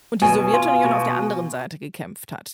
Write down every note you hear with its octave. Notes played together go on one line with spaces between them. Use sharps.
B2 G#5
F4
B2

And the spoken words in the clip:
und die Sowjetunion auf der anderen Seite gekämpft hat.